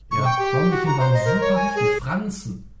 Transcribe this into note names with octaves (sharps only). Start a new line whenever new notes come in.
C#6
G5
G4
F#4
A#5
C5
D#5
A#4
C#5
G#5
G#4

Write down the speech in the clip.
Ja. Ja. Bommelchen waren super wichtig. Franzen.